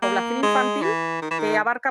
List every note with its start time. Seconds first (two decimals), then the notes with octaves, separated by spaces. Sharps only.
0.03 A#3
0.43 G#3
0.82 E3
1.22 D#3
1.31 E3
1.39 D#3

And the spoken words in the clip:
población infantil, que abarca